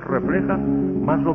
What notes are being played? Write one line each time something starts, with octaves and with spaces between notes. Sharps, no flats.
F#3
C#2
C#3
C#2
C#3
F#3
C#2
C#3